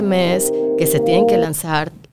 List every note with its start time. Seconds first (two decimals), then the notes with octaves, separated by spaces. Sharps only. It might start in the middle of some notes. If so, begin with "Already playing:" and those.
Already playing: C3
0.25 D#3
0.62 C3
0.98 A#3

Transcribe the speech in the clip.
mes, que se tienen que lanzar